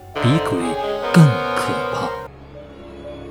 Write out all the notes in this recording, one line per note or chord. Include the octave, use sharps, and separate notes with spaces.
D3 D#4 C5
C#4 G#4 G5
G#3
B3 A#4 C5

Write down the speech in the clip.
比鬼更可怕。